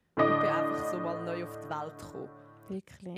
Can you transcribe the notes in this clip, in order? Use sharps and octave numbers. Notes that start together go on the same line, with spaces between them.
A2 D3 D4 D#5 D6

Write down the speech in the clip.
und bin einfach so mal neu auf die Welt gekommen. Wirklich.